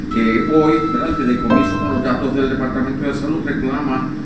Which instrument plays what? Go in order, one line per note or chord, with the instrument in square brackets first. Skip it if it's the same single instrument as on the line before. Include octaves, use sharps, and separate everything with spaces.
[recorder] E6
[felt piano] G2 E5 [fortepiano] C5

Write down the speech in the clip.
hoy, ¿verdad? el fideicomiso con los datos del Departamento de Salud reclama